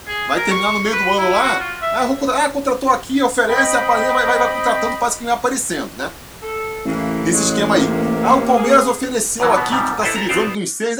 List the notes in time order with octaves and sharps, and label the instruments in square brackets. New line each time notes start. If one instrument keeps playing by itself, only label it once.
[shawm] G#4
A#4
C#6
B4
E4
F#4
F4
E5
[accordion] C4 D#5 G5 B5
[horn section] A4
[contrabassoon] A1 [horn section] E3 A#3
[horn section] F#3 G#3
[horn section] C3 [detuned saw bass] A#3
[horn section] G#4
[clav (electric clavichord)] F#2 B2 D#3 E3 F#3
B2 B3
G#2 C3 F3 G3
E4 A4 B4 C5
A#5
B3 C4 C5 D5 F5 G5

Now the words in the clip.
Vai terminar no meio do ano lá. Ah, vou, ah contratou aqui, oferece, aparece, vai, vai, vai contratando, parece que vai aparecendo, né? Nesse esquema aí. Ah, o Palmeiras ofereceu aqui, que está se livrando dos seis.